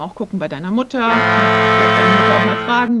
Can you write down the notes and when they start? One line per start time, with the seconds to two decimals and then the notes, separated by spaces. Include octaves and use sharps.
1.08 A2 F3 A4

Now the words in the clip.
auch gucken bei deiner Mutter, mal, vielleicht deine Mutter auch mal fragen,